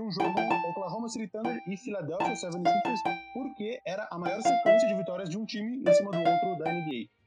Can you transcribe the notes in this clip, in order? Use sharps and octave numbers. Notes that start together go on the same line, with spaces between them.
G5
A5
G5
A5
G5
A5
G5
F5
A5
G5
G5
F5
E5
D5
E5
F5
G5